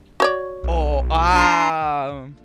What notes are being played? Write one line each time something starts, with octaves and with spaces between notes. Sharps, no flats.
F#4 C#5 D5
B1
D4 A#5 C6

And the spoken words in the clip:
Oh, ah...